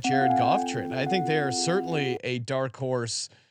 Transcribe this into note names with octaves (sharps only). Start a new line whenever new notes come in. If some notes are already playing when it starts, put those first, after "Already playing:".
C4 F#5
F5
F4 A4 F#5
G#5
C4 G5
F4 A4
C4
F4 A4
C4 F#5
F4 A4
C4
F4 G#4
C4
F4 G#4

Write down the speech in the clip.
Jared Goff trade. I think they are certainly a dark horse.